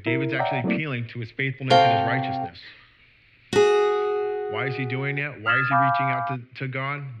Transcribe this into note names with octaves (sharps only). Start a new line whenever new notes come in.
E4 A#4
C#5 D5 E5 F#5 G5 A#5
F#3 A3 A#3 C4 E4 D5
C3 F#4 A4 F5 G5
F#4 G#4
D#6 F6 G#6 A6 E7
F5 G#5 B5 D6 F6 G6